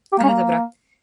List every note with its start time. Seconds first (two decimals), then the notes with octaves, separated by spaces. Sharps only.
0.12 G4
0.18 A#3
0.23 C#4
0.29 A#3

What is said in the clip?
ale dobra.